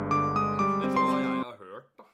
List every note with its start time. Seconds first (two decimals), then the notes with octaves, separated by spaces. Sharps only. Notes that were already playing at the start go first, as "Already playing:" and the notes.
Already playing: G1 G2 D3 G#3
0.11 D3 D6
0.36 G#3 D#6
0.59 G3 D6
0.84 C4
0.96 C6
1.08 C4